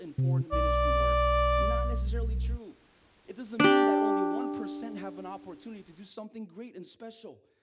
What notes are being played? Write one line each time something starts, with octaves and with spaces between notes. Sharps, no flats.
C3
B1 D5
D4 G4